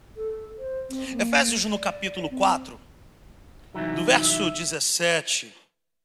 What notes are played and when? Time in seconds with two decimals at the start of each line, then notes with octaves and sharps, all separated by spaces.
0.17 A4
0.58 C5
0.90 C4
1.12 A#3
1.71 D5
2.31 C4
3.75 C2 E3 F#3 D#4 E5
4.19 E5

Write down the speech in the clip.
Efésios no capítulo 4, do verso 17